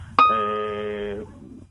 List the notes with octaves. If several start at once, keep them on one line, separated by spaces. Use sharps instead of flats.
D#6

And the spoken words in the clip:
Eh,